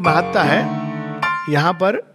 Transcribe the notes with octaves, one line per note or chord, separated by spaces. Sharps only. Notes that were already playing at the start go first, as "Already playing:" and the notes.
F#1 F5 C#6 D7
D3 D#3 A3
C6 F6 A6 D7